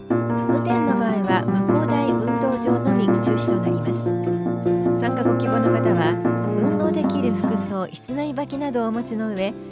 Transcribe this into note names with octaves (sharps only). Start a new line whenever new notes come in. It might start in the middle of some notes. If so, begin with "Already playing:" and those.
A#2
A#3
A#2
A#3
G3
G3
A#2
G3
A#2
A#3
A#2
A#3
A#3
A#2
G3
A#2
A#2
A#2
A#2
A#2
F3
F3
A#2
F3
A#2
C4
A#2
C4
A#2
F3
F3
A#2
G#3
G2
F3
G2
F3
G2